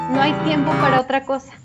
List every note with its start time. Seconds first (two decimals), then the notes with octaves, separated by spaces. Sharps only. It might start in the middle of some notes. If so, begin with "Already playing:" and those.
Already playing: E2 A5
0.14 C#3 G3
0.39 E2
0.66 C#3 G3
0.80 D6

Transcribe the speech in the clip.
No hay tiempo para otra cosa.